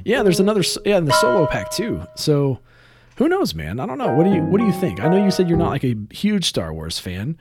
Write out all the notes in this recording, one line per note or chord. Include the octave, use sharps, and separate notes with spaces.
G#3
D#5 B5 C6 E6 F6
A#4 D#5 F5 G5
G2 D#3 E3 C4 G#5
F#3 G5 C#6
A#4 D#5 E5 F#5 A#5
B1 E2 G2 G4